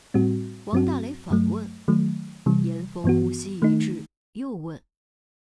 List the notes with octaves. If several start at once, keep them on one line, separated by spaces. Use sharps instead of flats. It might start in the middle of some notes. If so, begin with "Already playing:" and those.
A2 G3 C4 F#4
G2 F#3 C4 F#4
G2 F#3 A3
D#3 F#3 A3
C3 E3 G3
G2 E3 B3 F#4
D#3 A3 D#4